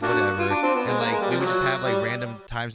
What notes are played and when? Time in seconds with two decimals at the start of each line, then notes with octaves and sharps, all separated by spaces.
0.03 A#3 D4 F#4
0.39 F4
0.51 D4
0.63 C4
0.75 B3
0.88 G#3
1.00 A#3
1.12 G#3
1.21 G3
1.30 F3
1.40 F#3
1.85 G3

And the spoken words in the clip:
whatever and like we would just have like random times